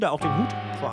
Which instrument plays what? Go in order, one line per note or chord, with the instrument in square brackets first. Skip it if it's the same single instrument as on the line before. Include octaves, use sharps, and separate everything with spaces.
[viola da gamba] G#2 [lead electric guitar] G3 F#5 [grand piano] G5 C#6 D6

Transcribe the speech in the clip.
da auch den Hut vor